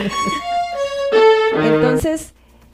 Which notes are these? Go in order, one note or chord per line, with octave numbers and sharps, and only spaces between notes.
C#6
F5
C#5
A4
D#3